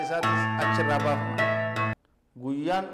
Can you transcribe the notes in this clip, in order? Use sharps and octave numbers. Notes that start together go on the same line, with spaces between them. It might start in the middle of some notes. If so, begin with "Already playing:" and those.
Already playing: G5
A2
A2
E3
A2 E5
A2